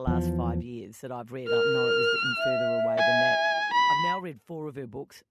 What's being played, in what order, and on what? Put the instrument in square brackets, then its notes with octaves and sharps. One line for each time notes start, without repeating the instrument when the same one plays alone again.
[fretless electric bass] E2 F3
[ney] A#4 [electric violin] F6
[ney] E5
[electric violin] G#5
B5